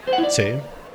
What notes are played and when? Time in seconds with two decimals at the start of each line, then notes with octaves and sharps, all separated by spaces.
0.07 C5
0.13 F#5
0.18 E4
0.23 D5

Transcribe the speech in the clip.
Sí.